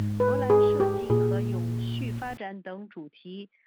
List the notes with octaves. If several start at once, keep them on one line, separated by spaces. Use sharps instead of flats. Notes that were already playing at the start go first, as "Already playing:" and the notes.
Already playing: G#2
B4
G#4
G4
A#2 G#4